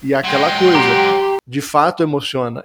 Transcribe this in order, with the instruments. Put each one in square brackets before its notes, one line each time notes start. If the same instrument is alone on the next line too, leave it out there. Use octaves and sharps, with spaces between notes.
[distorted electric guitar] F#3 G#3 [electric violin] G5 C6
[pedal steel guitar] G4 [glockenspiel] A#5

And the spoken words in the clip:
E aquela coisa, de fato emociona.